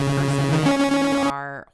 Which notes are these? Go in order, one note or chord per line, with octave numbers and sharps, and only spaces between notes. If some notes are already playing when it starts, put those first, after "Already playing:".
Already playing: C#3
D#3
C#4
C#4
C#4